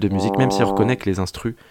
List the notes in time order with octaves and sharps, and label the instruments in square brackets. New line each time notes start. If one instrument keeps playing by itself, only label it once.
[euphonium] G2